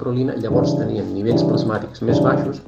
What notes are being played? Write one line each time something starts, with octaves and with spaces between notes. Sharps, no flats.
C#3 E3 G3 D4
C#3 E3 G3 D4
C#3 E3 G3 D4